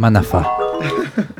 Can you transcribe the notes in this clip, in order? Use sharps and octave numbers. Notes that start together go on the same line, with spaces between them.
A4
G5
D#5 F#5 A#5 B5 C#6
G#4 B4 D#5 D#6
E4 C6
G#4 C#6